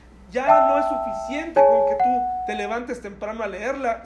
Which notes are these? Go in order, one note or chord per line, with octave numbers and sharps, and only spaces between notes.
E5 G5 A5 E6
G#4 C#5 G#5 A5
F#5